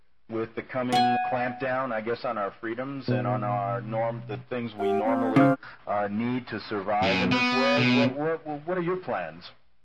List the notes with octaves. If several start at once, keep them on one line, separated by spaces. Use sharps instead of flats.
F#5 G#5
B2
G4 F5
C4
C#3 C5 D6 F6
F#2
B3
B2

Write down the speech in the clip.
with the coming clampdown, I guess, on our freedoms and on our norm, the things we normally uh, need to survive in this world? What, what, what are your plans?